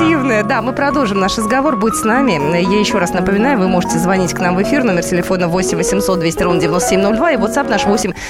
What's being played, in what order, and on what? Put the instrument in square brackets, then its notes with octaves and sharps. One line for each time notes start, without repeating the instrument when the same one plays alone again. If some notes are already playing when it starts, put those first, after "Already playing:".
Already playing: [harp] C#3 F#3 [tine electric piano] C#6
[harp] D#4
E3
E2
[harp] G#3 [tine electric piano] C#6
[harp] D#2 [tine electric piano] C#6
[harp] D#2 [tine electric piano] C#6
[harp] F#3 [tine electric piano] C#6
[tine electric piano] E6
[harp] D#4 [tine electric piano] D#6
[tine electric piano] E6
[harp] A#3 [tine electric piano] D#6
[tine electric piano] B5
[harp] F#2 [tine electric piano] A#5
[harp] B3 [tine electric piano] B5
[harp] C#4 [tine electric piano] B5
[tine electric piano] G#5
[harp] F#3 [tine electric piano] F#5
[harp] E4 [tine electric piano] G#5
[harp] A#3 [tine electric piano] F#5
[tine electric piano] A#5
[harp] A#3 [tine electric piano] G#5
[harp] C#3
[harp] D#3 [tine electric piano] F#5
[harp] A#3 [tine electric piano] E5
[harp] E4 [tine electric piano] C#5
[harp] E4
E3
[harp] B3 [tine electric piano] F#4
[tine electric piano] G#4
A#4
[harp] D#4 [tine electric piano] B4
[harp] D#4
[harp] D#2 [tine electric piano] G#4
[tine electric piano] F#4
[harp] D#3 [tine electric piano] G#4
[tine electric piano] B4
F#5
[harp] F#4 [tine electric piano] E5
[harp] C#4
A#3
D#2
[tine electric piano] G#5
[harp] G#3 [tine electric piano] F#5